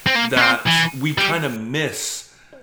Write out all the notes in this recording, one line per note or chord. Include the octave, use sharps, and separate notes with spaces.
C4
A#3
C#4
C4
E3
G3